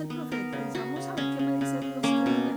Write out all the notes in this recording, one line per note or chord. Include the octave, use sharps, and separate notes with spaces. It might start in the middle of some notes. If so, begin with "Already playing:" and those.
Already playing: D#3
B3
B3 A#4
C#3
C#3 F#4
C#3
C#3 C#4
C#3
C#3
C#3
A#3 C#4
B2